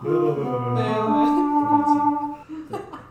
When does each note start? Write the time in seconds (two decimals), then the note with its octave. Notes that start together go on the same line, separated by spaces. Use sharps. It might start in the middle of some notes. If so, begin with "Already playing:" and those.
0.02 F4
0.38 B3
0.86 A3
1.07 D4